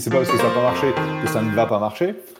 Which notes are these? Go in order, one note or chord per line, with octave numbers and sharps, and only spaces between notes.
F3
C#5
A#3 C5
F2
D#3
D#3